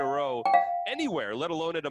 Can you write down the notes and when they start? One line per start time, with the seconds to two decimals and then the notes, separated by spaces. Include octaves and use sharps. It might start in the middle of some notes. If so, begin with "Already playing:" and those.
Already playing: F5
0.45 G5
0.54 F5